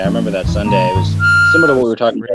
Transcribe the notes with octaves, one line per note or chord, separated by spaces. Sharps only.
F3 C#4
B1 F2 E3
C3 G3 A#3 A#5
G2 D#3 A3
F6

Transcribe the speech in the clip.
I remember that Sunday. It was similar to what we were talking crazy.